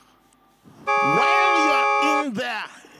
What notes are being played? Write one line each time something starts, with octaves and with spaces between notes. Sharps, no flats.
G#4 C#5 D6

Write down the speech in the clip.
While you are in there,